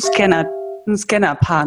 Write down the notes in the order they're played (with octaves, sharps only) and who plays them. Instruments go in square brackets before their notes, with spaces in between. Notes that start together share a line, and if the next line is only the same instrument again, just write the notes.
[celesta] G4 E5 F5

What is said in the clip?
Scanner, ein Scannerpaar,